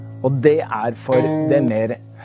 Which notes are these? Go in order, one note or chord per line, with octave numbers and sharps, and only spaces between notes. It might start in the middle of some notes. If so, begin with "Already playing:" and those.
D#3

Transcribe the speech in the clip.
og det er for det, mer,